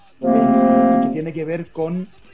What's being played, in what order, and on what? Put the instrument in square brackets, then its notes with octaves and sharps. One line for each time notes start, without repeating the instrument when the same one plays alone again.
[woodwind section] C3 F3 A3 A#3 C4